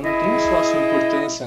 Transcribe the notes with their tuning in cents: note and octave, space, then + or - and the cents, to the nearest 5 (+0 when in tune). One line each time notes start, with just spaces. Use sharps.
E4 +5 G#4 +20 D#5 +0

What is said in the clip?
não tem só a sua importância